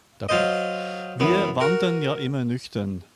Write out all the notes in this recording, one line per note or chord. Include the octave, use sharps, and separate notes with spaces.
F#3 F4 C5 D#5
F#2 E3 B3
F#4 A#4